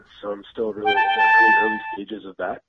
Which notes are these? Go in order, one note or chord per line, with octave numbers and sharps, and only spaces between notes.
G5
A5
G5
A5